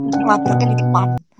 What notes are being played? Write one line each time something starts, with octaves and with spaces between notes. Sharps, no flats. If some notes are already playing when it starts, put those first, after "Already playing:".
Already playing: C#3
D4 F#5
B2 F#5
B3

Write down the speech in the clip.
ngabraknya di depan.